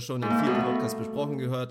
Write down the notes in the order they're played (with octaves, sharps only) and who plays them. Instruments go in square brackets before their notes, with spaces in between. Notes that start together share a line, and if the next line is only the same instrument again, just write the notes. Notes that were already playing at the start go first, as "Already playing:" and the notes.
[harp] G#2
A#3
A3
B2
A3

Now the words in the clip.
schon in vielen Podcasts besprochen gehört.